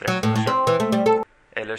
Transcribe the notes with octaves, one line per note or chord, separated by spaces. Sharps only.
F#3
A2
A2
C4
E3
A3
G3
A4